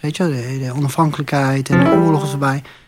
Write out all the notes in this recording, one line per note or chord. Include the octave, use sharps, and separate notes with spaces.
F3
C#4
E4
G3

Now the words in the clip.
weet je, de, de onafhankelijkheid en de oorlog was erbij...